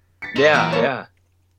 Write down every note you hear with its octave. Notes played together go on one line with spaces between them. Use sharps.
A6 B6 C#7
D#4 A4 C5
E2 A#2 E3 A#4 F5 G5
A#3 A4 C5 C#5